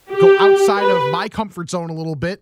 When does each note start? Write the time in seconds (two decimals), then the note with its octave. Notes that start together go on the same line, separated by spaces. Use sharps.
0.11 G4
0.78 B4